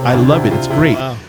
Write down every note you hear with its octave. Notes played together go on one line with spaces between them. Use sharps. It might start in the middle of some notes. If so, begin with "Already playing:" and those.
Already playing: C3
D2 D4
C3 E4
C3 F4
C3 E4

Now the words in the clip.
I love it. It's great. Wow.